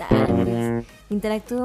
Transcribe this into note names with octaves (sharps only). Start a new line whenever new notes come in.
A2 C3
F#2 A#2
A#2